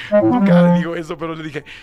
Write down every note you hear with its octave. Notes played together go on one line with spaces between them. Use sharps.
G#3
A2
B3
G3
F3